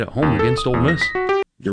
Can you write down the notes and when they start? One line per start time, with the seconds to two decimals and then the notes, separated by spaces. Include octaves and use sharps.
0.22 D#2
0.39 A4
0.58 D#6
0.74 E2
0.88 A#6
1.01 B6
1.15 F#4
1.29 G4